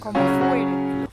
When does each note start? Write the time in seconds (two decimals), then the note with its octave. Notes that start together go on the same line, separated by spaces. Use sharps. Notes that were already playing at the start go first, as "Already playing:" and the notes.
0.15 C#3 F#3 C#4 F4
0.27 F#4
0.41 F#4